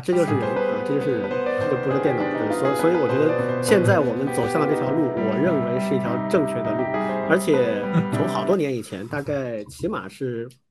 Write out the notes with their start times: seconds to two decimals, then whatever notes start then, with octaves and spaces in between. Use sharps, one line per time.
0.12 G3 G4
0.28 G#4
0.42 B3 C5
0.56 B4
0.72 B3
1.01 B3
1.24 B4
1.31 B3 C5
1.46 D5
1.61 D#3 C5
1.76 C5
1.90 D#3 G#4
2.05 G4
2.20 B3 D4
2.35 D#4
2.49 B3 F4
2.65 G#4
2.79 B3 B4
2.94 B4
3.09 B2 C5
3.29 D5
3.39 B2
3.48 C5
3.68 B2 B4
3.98 B3
4.27 B3 G4
4.43 G4
4.57 B3 F4
4.71 D#4
4.87 C3
5.17 G3
5.46 C3
5.76 G3
6.05 C3 D#4
6.35 C3
6.65 C3 D#4
6.79 G4
6.94 G3 G#4
7.09 C5
7.24 G3
7.53 B3 B4
7.83 G3
8.13 C3 D4